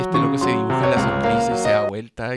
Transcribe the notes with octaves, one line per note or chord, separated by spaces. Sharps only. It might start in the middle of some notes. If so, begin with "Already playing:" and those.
Already playing: F#3
C#3 C#6
F#3 C6
C3
C#5
C#2
A#3 F5
F#3
D#5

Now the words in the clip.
este Mm. loco se dibuja la sonrisa y se da vuelta